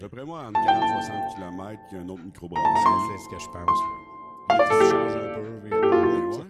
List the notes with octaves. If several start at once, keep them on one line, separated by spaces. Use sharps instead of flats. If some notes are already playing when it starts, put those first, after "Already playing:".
A5
G5
A5
A#5
A5
A#5
C6
C6
F5
D5
A4
G4
G4
A4
G4
F4
F4